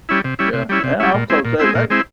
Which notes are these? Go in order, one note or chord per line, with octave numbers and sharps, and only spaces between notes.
G3 C#4 E4
C3
G3 C#4 E4
C3
G3 C#4 E4
C3
G3 C#4 E4
A#2
G#3 C4 E4
A#2
G#3 C4 E4
A#2
G#3 C4 E4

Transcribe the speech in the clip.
Yeah, yeah, I hope so too. They